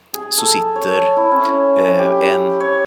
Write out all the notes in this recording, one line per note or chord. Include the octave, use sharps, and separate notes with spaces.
G#4
A4
C#5
E4
C#4
G4
C#5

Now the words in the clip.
så sitter eh, en